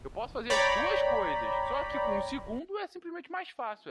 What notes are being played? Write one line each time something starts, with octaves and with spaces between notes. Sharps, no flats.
C#5 D5 G5 A#5 B5